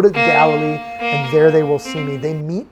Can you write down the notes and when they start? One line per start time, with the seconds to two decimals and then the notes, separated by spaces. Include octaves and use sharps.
0.14 A#3
1.00 A#3
1.85 C4